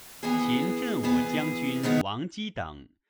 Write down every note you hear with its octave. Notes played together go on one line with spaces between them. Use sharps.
E3 B3 E4 G#4
E3 B3 E4 G#4
D#3 G#3 B3 E4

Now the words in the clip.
秦镇武将军王基等。